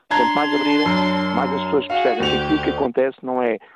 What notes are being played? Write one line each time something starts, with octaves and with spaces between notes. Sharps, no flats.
D4 A5 A#5 C6 G#6
F#2
F#4 G#4 F5
D2 G4 F7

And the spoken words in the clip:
Quanto mais abrirem, mais as pessoas percebem que aquilo que acontece não é